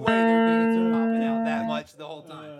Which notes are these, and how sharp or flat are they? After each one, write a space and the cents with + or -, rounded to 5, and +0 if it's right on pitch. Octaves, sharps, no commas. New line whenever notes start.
A#3 -45